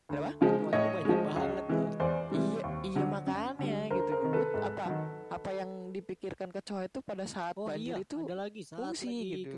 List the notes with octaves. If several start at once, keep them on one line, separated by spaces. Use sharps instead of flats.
D2
C#3 F3 G#3
A2 C#5 D#5
F3 G#3
C#2
C3 E3 G#3
E2 C5 D5
C3 E3 G3
D#2
D3 F#3
F#2
D3 G3
D2 A#4 C5
A#4 C5
C3 D#3
A4 B4
G#2
D#3 F#3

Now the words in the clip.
Kenapa? Kecoa itu banyak banget loh. Iya, iya makanya gitu loh. Gue apa apa yang dipikirkan kecoa itu pada saat Oh banjir iya, itu ada lagi saat ngungsi lagi gitu.